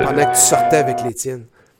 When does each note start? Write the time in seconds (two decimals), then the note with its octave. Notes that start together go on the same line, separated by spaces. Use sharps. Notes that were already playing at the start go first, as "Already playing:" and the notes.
Already playing: B2 F#5
0.20 F#5
0.52 F5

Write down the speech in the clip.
Pendant que tu sortais avec les tiennes.